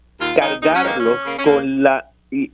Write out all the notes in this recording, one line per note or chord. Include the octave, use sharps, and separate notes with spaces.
D#2 F4
D#3 G#3 D#4
D#2 D#4
C#4
D#3 G#3 A#3
D#2 C#4
C#3 A#3
C#4
D#2 A#3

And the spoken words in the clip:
cargarlos con la